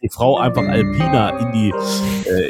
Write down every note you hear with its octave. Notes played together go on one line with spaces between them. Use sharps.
F3
D5
C2 G2 C#3 D5 A#6 C7
C4 G4 G5 D#6 C#7
C#5 D#6
G3 A#4 C5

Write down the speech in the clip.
die Frau einfach Alpina in die, äh,